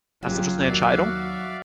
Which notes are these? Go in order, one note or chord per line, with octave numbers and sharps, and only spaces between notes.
F#1 A2 C#3 F#3 F4 G4
D#2 D#3 F#4 D5 E5 F5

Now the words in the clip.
hast du am Schluss eine Entscheidung,